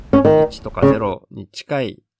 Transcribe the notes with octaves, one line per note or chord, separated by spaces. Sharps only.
C#4
D#3
C#3